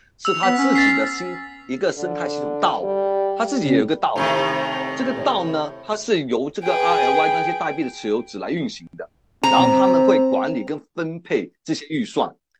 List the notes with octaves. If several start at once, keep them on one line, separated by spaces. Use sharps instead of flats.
E6 F7
B3 B6
C#4
A6 B6 C7
D3
G3
A2 C3 D#3
G#4 B4 G5
C4 A#5